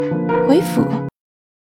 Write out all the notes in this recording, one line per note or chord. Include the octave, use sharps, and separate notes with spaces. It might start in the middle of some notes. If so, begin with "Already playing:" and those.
Already playing: D3 B4
F3 A#3
A#4
D3 B4
F3 A#3
C#3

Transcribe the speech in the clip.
回府。”